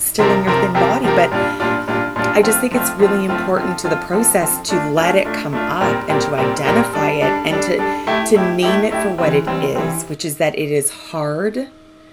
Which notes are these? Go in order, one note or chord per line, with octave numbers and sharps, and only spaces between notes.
C3 F3 C4 G4 A#4
C3 F3 C4 G4 A#4
C3 F3 C4 G4 A#4
C3 F3 C4 G4 A#4
A#2 G3 D4 F4
A#2 G3 D4 F4
A#2 G3 D4 F4
A#2 G3 D4 F4
F3 A3 C4 F4
F3 A3 C4 F4
F3 A3 C4 F4
F3 A3 C4 F4
F3 C4 F4 A4
F3 C4 F4 A4
F3 C4 F4 A4
F3 C4 F4 A4
A3 D4 F4
A3 D4 F4
A3 D4 F4
A3 D4 F4
A#2 G3 C4 G4 A#4
A#2 G3 C4 G4 A#4
A#2 G3 C4 G4 A#4
A#2 G3 C4 G4 A#4
G3 D4 A4
G3 D4 A4
G3 D4 A4
G3 D4 A4
A3 E4 G4
A3 E4 G4
A3 E4 G4
A3 E4 G4
E3 G3 C4
E3 G3 C4
E3 G3 C4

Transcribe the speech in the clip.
still in your thin body but I just think it's really important to the process to let it come up and to identify it and to to name it for what it is, which is that it is hard